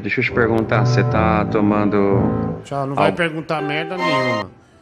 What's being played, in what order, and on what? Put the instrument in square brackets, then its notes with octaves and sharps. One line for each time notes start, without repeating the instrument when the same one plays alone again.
[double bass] C#2 G2
B2 D3
F2
A1
G#3
A1 E2
[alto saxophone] G4
[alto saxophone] C4 [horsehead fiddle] D#5 A#5 [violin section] C6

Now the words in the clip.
Deixa eu te perguntar, você tá tomando. Tchau, não vai Al- perguntar merda nenhuma.